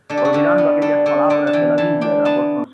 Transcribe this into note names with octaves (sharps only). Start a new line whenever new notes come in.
D3 A4
G4
F#4
D3 G4
B3
G3 A4
D3 A4
D3 D5
A5
E3 G5
E3 A5
D4 G5
B3 A5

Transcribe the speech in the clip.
olvidando aquellas palabras de la Biblia del apóstol